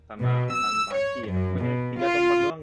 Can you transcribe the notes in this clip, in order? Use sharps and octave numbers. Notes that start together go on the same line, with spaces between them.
B2
E6
C#5
F#2
B2
F4